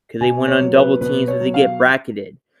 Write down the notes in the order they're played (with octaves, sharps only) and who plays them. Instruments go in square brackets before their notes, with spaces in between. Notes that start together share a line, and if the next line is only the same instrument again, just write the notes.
[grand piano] B2 G#5
C#5
F#3
B4
B2 B4
C#5
F#3
F5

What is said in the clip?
Could they win on double teams if they get bracketed?